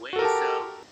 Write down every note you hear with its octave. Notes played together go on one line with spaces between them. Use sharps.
F#4 G4 A4 A#4 A5